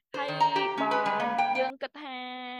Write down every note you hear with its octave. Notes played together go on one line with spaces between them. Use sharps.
C5
D#3
A#5
G4
C#4
B4
G3
A#3
G5
G5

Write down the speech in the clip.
ហើយបើយើងគិតថា